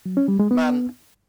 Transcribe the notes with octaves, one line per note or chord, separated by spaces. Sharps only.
F#3
C#4
G3
G#3
B3